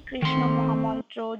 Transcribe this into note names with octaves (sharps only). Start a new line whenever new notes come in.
D#3 A3 C4 C6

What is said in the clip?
কৃষ্ণ মহামন্ত্র